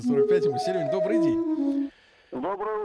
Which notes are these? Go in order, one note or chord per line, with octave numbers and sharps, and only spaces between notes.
B3
G#4
G#4
G#4
F#5
E5
E5
D#5
D#5
E4
D#4
C#4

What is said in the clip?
45 ему. Серень, добрый день. Доброе